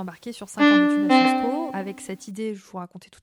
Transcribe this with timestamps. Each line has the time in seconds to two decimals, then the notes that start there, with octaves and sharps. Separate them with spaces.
0.59 D4
1.10 C4